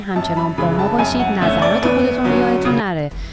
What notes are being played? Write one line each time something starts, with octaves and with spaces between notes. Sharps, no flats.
F#2 A5
B5
C#3 E3 G#3 B5
A5
F#2 G#5
F#5
D3 A3 C#4 E5
D5
E2 B4
D3 F#3 C#4
C#3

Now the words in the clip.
همچنان با ما باشید. نظرات خودتون رو یادتون نره.